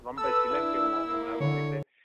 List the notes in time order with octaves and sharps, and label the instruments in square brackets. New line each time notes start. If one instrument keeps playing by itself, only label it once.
[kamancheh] A4 B4 [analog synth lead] E6
[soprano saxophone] D4 [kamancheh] E4
[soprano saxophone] A#3
[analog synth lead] D3 [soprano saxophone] C#5